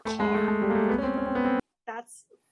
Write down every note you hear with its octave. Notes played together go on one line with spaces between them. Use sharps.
A3
G#3
A3
G#3
G3
A#3
A3
B3
C#4
C4
C#4
C4
B3
C4